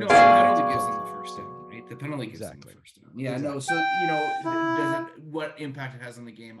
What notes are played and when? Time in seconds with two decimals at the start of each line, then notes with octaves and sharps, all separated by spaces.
0.10 F#3 B3 F#4 G#4 D5 F5
3.68 G5
4.45 E4